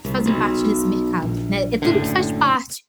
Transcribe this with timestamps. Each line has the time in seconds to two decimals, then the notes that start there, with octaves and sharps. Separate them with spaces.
0.05 C2
0.26 B1
1.22 A#1
1.82 F#1 A2 D3